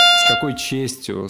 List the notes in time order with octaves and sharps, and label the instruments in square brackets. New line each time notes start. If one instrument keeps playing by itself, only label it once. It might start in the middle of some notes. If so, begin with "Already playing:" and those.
Already playing: [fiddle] F5